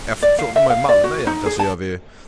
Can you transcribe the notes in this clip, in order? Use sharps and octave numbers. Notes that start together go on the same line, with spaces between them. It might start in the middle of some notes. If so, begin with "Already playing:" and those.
D5
F5
E5
F5
D5
F#4
D#4
G#4
A5